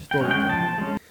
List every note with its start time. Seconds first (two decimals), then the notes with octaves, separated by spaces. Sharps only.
0.11 G5
0.21 G#3 C#4
0.31 G5
0.50 F3 A5
0.78 G#3 C#4